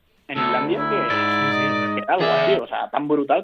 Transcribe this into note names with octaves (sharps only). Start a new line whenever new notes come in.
D2 A4
E4
G#2 D5
D#5
E2 G#4 D5 E5